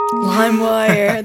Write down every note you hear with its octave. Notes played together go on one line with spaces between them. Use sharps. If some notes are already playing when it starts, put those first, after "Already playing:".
Already playing: G#4 A#5 D#6
A#3
G#4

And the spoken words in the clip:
LimeWire.